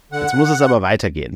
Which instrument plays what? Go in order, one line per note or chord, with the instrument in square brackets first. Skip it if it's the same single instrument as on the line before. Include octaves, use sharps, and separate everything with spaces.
[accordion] D3 F#5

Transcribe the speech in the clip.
Jetzt muss es aber weitergehen.